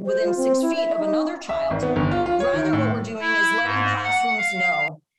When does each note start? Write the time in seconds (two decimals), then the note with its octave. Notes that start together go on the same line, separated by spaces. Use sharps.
0.06 C5
0.22 F4
0.37 C4
0.62 E4
0.76 E5
0.98 D#4
1.49 E5
1.71 G#1
1.83 B3
1.96 G1
2.11 F4
2.26 F4
2.40 C#5
2.54 D#3
2.73 A2
3.21 E4
3.63 G#2
4.04 F#5
4.37 F5